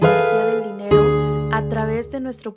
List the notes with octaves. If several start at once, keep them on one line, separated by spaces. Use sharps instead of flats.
G#4 A4 B4 C5 E5 F5
D2 G#4